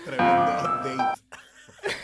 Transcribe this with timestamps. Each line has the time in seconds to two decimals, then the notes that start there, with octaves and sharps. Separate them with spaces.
0.19 F2
0.38 D6
0.65 E6
0.99 G5